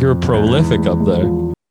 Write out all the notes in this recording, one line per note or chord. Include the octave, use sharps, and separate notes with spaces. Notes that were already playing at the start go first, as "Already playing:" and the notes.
Already playing: F2
F3
E2 G#2
F2
E2 E3
G#3
G#3
F3